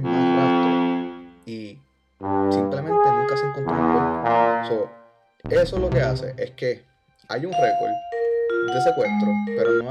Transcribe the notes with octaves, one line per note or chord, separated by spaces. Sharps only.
F2
G2
G#4
E2
A#2
D#1
C2
C3
F5
A#4
F4
F#5
G#3
A#4
F4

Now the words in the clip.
más rastro. Y simplemente nunca se encontró el cuerpo. So, eso lo que hace es que hay un récord de secuestro, pero no